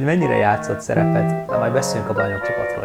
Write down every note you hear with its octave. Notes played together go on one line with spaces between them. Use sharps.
F#4 A#5
D#3 A3
E3 G4 E5
C#3 F#3 C5 D#5
B4 F6 A#6
F3 F#4 D5